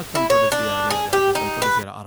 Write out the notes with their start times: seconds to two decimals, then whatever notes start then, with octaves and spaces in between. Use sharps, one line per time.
0.15 E4
0.30 C#5
0.52 D4
0.90 G#4
1.13 G4
1.35 D#4
1.62 B4